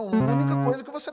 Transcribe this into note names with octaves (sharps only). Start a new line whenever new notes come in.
A3
C3
C#3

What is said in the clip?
única coisa que você